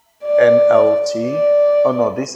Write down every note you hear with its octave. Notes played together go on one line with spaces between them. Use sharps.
D5
D5